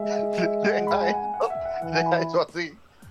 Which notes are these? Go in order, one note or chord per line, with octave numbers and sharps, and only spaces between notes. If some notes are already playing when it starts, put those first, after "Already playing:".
Already playing: G#3 E5
E5
F#5
B5
G#5
F#5
G#5
F#5
E5
F#5
E3 F#5
G#5
B5